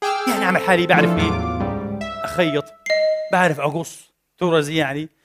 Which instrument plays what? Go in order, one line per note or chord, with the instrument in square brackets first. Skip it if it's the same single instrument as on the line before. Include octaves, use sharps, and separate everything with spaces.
[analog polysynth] G#4 G5 D6 E6 F6
C4 A4
E3 F3 A3 D4 F4 A4
E2 A2 F#3 F4 D6
C#2 G#2 G3
E5
[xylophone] D#5 C7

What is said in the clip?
يعني أعمل حالي بعرف إيه؟ أخيط بعرف أقص ترزي يعني